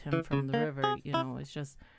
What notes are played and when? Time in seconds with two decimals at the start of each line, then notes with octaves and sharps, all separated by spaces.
0.13 E3
0.33 C#3
0.54 A#3
0.84 G#4
1.14 E4